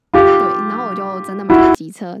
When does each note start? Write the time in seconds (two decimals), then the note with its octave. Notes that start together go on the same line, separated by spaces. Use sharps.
0.14 F4 G4
1.50 E4 F#4